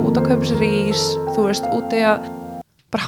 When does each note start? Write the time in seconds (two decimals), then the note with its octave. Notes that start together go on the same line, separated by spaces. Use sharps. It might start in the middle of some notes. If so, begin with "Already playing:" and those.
Already playing: F2 D#3 A#3 A4
0.18 C5
0.55 A#4
0.91 A4
1.27 G5
1.63 F5